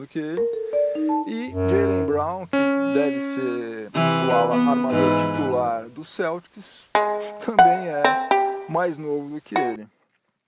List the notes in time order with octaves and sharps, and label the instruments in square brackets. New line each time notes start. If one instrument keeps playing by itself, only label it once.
[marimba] A#4
A4
D5
D#4
A5
[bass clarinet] F#2
[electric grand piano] C#4
[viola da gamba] C3 E3 B4
B3
G#2 E3 B4
[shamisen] G#3
F#5
C4
G4
F#4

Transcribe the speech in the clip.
do que ele e Jalen Brown que deve ser o ala armador titular do Celtics também é mais novo do que ele.